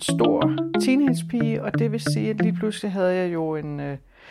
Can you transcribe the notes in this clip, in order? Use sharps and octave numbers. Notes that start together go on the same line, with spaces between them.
E3 C#4
D4
C#3 D#4
E4
G#3 F4
E3
D3
D3
D3
F3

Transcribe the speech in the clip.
stor teenagepige, og det vil sige, at lige pludselig havde jeg jo en, øh,